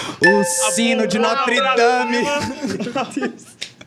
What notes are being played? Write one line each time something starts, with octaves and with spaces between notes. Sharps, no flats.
C5 A5 A6
C5
C#5 E6
A#4
A5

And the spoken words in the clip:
O a sino de Notre Dame. cima.